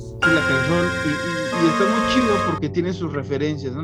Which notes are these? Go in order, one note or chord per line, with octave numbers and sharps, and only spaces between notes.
F2 C5 G5 F6 G#6 A#6 F7
A#3 A4 C#5 D#5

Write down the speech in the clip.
Sí, la cagazón. Y, y, está muy chido porque tiene sus referencias, ¿no?